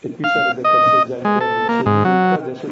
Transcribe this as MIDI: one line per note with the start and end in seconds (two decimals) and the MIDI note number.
0.24 0.52 77
0.64 1.03 75
1.25 1.39 56
1.41 1.68 69
1.69 1.81 58
1.86 2.04 44
2.05 2.35 54